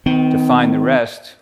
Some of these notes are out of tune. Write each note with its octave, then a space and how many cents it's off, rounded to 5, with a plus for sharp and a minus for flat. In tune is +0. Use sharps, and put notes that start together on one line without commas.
D#3 +15 C4 -40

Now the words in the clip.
To find the rest,